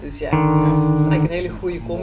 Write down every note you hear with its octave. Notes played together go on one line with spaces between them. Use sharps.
D3 D#3